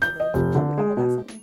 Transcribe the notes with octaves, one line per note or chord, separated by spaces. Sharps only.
G6
D#5
F1
D3
G#3
B2